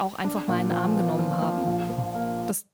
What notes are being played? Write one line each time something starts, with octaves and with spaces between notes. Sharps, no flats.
D4
A#2
F3
B3
F3
F3
A#1
F3
A#3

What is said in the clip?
auch einfach mal in den Arm genommen haben. Das,